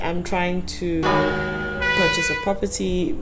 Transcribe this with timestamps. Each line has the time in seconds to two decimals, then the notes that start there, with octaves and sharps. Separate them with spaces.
1.03 D#2 G3 G#3 F#4
1.82 B4